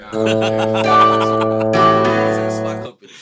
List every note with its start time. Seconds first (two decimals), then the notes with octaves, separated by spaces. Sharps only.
0.14 A2
0.84 G4 D5 F#5
1.73 E3 F#4 G4
2.04 F#3 B3